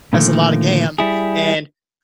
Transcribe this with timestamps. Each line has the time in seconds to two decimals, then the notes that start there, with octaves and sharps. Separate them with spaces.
0.13 A#2 D3 D#3 F3 A3 A#3
0.98 G3 E4 G#4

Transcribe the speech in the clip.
That's a lot of GAM. And